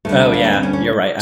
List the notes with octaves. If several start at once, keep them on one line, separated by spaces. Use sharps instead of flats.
D2 D3 G3 A3
A#3
A#3
C4
C#4
C#4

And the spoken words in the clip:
Oh yeah, you're right.